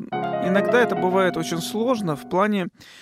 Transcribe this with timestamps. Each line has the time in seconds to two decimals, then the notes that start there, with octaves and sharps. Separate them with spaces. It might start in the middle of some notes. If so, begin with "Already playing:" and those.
0.12 C#3 F3 G#3 F#5
0.23 F5
0.33 D#5
0.44 D5
0.54 C3 F3 G#3 D#5
0.68 E5
0.83 F5
0.96 B2 G3 F#5
1.11 F5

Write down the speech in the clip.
иногда это бывает очень сложно в плане